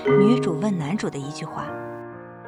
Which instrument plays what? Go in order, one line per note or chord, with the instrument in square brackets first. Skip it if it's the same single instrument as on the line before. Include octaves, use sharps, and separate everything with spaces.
[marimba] D3 C4 G#4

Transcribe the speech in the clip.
女主问男主的一句话